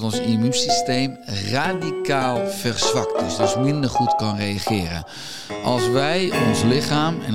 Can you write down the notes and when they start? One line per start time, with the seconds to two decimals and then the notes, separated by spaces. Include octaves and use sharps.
0.13 B3
0.69 F5
1.64 F#3
1.81 F#4
2.21 G5
2.36 G3
2.82 A4 C#5
3.15 B3 E4 D#5
3.39 G3 C4 G4
3.95 G#5
4.07 E5
4.67 G5
5.50 G#2
5.78 F#4
6.31 D#2 G#2 C#3 G#5 A5 C#6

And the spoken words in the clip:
ons immuunsysteem radicaal verzwakt is, dus minder goed kan reageren. Als wij ons lichaam en